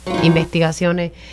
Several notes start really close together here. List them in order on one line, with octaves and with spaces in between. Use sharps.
F#3 F4 D#4 E3